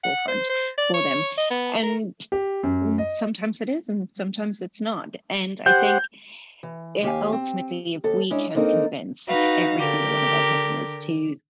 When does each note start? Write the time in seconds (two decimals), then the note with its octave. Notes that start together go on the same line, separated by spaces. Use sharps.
0.04 F#5
0.28 C5
0.49 C5
0.78 D5
0.94 C#5
1.37 D#5
1.50 B3
1.83 A#4
2.32 G4
2.63 F#2
2.98 D#5
5.66 G4 C5 F#5 G6
6.63 E3
7.03 D#2 G4 F5 G#5
7.32 C4
8.04 D#2 A4
8.30 G#3 C#4 D4 E4
8.55 A#3 C4 D4 D#4 A4 A#4
9.27 D#4 F#4 B4 F5
9.79 D3 G4 A#4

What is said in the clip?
forefront for them. And sometimes it is, and sometimes it's not. And I think eh, ultimately, if we can convince every single one of our customers to